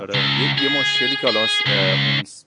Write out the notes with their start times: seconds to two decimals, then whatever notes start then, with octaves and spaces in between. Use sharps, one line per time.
0.14 C#2
0.58 G#4
1.27 G#4
1.66 C#2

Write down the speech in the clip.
آره. یه،, یه مشکلی که حالا اون